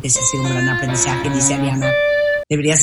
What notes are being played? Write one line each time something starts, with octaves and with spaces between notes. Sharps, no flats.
C5
F4
F4 D#5
C#3
D5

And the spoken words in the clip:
que ese ha sido un gran aprendizaje. Dice Ariana, deberías